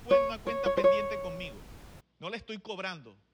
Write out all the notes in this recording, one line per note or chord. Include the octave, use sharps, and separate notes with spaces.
C#5
C#5
C#5
C5
C#5